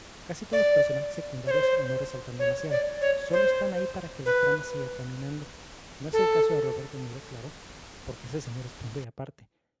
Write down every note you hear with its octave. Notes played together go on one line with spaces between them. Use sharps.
D5
C#5
C5
C#5
D5
C#5
C5
B4
A4